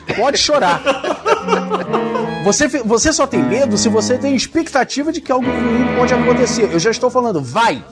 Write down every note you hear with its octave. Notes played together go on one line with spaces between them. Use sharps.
F#3 C4
D#3 A3 A#3 F4
E3 G#5
B2
G#2
E2 D#3 A3 B3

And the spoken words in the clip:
Pode chorar. Você, você só tem medo se você tem expectativa de que algo ruim pode acontecer. Eu já estou falando, vai.